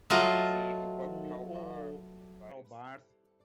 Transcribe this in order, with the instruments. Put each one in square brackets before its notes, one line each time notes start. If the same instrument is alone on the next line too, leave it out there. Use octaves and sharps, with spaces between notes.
[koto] F#3 A3 F4 D#5